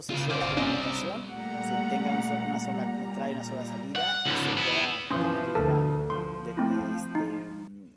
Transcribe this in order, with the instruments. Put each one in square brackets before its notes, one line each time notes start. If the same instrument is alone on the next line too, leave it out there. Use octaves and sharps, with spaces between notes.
[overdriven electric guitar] C#3 F4
[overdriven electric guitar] B3 D5 [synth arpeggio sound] C#4 C5
[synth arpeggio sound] G1 F5 A6
[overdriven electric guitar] G3 C4 [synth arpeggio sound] C#4 D5 D#5
[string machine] A#2 G3 A#5 [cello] A3 F#5
[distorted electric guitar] F#5
C#2 G#2
B3 E4
[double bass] E3 F3 [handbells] C#4 C6 D#6
[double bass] D2 [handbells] A4 A#4 A5
[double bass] F3 [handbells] C6
[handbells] A3 C4 E4
D#4